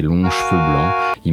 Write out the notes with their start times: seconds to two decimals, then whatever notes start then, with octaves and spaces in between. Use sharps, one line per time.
0.23 F#4 A#4 F5 G#5